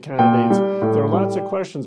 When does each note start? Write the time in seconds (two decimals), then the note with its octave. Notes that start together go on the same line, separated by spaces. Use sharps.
0.19 A#2 G5
0.50 G3
0.82 A2
1.13 G3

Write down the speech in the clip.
candidates? There are lots of questions,